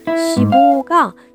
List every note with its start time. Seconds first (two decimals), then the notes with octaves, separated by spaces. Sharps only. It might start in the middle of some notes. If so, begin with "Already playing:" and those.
0.07 E4
0.37 G#2
0.52 F5